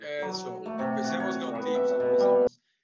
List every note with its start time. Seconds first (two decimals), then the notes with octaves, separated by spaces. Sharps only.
0.22 F#3
0.66 A3
0.79 C3
1.04 F#4
1.20 C#5
1.55 B3
1.75 E5
2.00 B2
2.20 G3